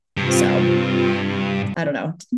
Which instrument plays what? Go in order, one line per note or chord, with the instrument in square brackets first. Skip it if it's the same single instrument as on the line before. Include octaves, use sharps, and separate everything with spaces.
[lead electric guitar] G2 [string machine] C3 C4 F4